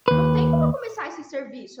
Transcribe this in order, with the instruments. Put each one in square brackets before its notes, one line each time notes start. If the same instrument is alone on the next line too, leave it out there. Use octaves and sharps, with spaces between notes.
[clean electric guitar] D#2 B4